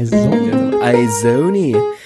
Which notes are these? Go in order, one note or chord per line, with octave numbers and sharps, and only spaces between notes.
G#3
A#3
C4
G#4
A#4
G#4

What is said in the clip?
Izoni. Izoni